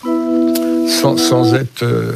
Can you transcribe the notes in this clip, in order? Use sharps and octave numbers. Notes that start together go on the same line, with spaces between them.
B3 E4 B4 E5
E4 B4 F#5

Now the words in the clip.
sans, sans être